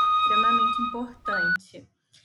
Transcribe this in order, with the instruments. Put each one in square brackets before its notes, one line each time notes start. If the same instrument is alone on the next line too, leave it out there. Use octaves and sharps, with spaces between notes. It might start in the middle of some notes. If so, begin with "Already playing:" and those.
Already playing: [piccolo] D#6
D#6
F#6